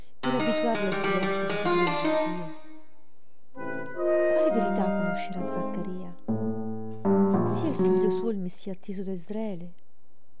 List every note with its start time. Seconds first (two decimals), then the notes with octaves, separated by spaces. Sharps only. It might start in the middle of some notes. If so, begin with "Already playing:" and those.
0.23 C3
0.40 D#4
0.75 G#3
0.92 G3
1.04 G3
1.23 G3
1.49 G#3
1.65 F4
1.87 D4
2.05 D#4
3.56 A1 C3 C4 B4
3.96 F4 A#4 C5 D#5
4.49 G3 D#4 F5
5.37 G#2 G#3 A3 C4
6.28 A2
7.05 G2
7.34 A#1
7.79 F#3